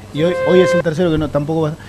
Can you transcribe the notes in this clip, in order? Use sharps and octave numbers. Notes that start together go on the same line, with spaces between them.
C5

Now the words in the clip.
Y hoy, hoy es el tercero que no tampoco va.